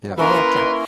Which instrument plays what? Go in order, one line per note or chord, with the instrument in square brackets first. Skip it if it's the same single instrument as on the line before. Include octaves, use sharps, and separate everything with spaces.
[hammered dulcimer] A#3 C#4 E4 [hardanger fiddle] A#4 C6 [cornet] B4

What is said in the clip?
Ja, ja, ja klar.